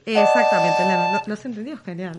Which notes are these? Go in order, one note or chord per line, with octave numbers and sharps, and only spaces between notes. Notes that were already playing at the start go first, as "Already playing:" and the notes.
D5 D#5 F#5 A5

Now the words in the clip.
Exactamente, Elena, lo, lo has entendido, genial.